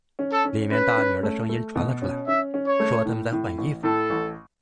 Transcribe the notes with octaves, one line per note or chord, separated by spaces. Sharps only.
C#4
A4
C#4
C#4 B4
C#4
A3
A3
B2
C#4
C#4 E5
C#4
C#5
A3
A2
A2
A1
A2 A4
A1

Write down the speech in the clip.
里面大女儿的声音传了出来，说他们在换衣服。